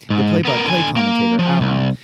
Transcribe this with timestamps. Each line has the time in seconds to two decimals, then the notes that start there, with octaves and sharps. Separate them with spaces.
0.10 G#2
0.45 B3 A#4
0.66 D3 G#5
0.97 A#3
1.39 F3
1.61 C2